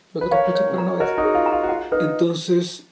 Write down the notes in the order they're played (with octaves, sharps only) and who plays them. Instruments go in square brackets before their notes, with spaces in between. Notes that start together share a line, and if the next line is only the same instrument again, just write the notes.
[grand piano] B4
[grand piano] A#4 C#5 [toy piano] F5
[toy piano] C#5
A#5
[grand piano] F#4 A#4 [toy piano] D#5
[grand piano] D#4 F#4
[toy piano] G#4
[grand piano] F4
[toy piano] A#5
[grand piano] F4
F#4
[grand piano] F4 [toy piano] F#5
[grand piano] D#4 [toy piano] B4